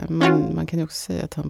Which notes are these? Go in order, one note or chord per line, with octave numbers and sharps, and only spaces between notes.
C#4 F4 F#4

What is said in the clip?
man, man kan också säga att han